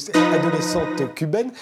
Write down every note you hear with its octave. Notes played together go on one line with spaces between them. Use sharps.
F3 D#4 B4 D#6 A#6